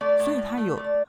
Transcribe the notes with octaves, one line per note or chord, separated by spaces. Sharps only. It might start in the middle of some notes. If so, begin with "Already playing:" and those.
A3 D5
A2
A2
A3
A3 D5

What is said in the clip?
所以他有